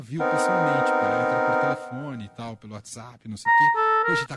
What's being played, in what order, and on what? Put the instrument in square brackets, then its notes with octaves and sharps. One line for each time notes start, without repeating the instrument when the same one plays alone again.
[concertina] B3 C4 D#4 A#4
[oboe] A#5
A4
A#4